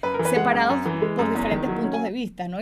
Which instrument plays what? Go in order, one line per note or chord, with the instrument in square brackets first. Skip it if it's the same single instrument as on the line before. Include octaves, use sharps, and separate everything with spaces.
[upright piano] F#2 B4
A#4
E3
B4
G#3 F#5
F#2
F#2
E3
G#3
F#2
E2
D#3
F#3
C#4
G#5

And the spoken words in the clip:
separados por diferentes puntos de vista, ¿no?